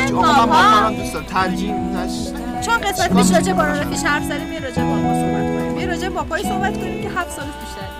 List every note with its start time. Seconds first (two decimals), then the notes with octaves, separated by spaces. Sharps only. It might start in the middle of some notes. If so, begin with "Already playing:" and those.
Already playing: B2 B3 E4
0.25 G#4
0.33 B4
0.42 C#5
0.50 E5
0.58 F#5
1.00 E5
1.41 F#3 B3 E4 F#5
1.69 F#5
1.98 E5
2.26 C#5
2.54 F#5
2.81 E5
2.90 F#5
2.98 E5
3.09 C#3 F#3 C#4 E4 E5
3.51 F#5
3.93 G#5
4.76 E3 B3 E4 G#5
4.89 C#5
4.97 E5
5.04 F#5
5.27 F#4
5.33 G#4
5.59 G#5
6.44 C#3 G#3 B3 E4 F#5
6.64 E5
6.86 C#5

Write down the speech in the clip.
آقا من ماپارم دوست دارم ترجیح نشین چون قسمت پیش راجع باشم؟ رفیش حرف زدیم یه راجع ماپا صحبت کنیم. بیا راجع ماپایی صحبت کنیم که هفت